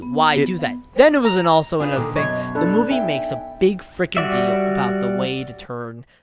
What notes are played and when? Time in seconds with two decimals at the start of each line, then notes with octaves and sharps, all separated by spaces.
0.02 B3
1.25 A#5
1.80 D4 F4 B4 G#5 D#6
1.96 A#2 D3 D#3 A4 D6
2.16 F#2 B2 C#5 D#5
2.55 D4 A4 D5 B5 F#6
2.90 D#4 E5 G5 G#5
4.17 G3 F#4 D5 E5